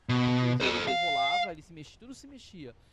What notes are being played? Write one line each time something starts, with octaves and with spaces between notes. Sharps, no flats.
B2
A4 C5
F5